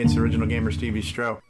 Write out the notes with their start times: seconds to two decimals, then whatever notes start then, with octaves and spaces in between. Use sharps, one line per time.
0.04 E2 G2 D3 A#3